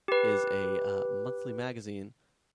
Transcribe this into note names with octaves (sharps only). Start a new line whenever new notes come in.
G4 B4